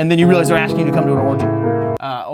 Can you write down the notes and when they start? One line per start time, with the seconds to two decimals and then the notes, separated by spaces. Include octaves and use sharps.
0.22 C#3
0.45 G#3
0.69 E3
0.93 C#3
1.16 A2
1.40 A2
1.63 A#3